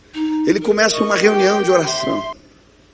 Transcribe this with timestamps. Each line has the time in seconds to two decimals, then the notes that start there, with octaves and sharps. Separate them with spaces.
0.14 D#4
0.62 A#4
0.92 D#5 C#6
1.23 G4 G5
1.87 E5 C6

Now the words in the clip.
Ele começa uma reunião de oração.